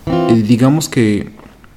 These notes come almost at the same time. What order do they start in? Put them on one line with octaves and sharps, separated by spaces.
E3 C4 F4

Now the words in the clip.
eh, digamos que